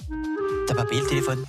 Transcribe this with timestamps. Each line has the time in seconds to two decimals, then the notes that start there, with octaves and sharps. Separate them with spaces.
0.10 D#4
0.36 G#4
0.41 G4
0.72 G#4
1.02 G4
1.11 F4
1.20 G4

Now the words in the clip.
T'as pas payé le téléphone?